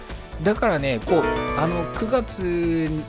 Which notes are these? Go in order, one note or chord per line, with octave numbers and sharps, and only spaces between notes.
D#4 F#4 A#4 E5
B2 A4 D#5
B2 B4 D5 D6
C#5 D#5